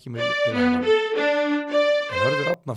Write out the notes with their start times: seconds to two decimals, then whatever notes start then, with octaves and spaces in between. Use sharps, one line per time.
0.18 D5
0.53 B3
0.84 A4
1.17 D4
1.72 D5
2.14 C5